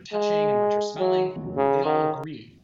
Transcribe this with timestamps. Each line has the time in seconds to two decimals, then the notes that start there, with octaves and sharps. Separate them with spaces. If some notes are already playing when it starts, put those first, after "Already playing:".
0.13 G#3
0.99 F#3
1.57 C#3
1.85 D#3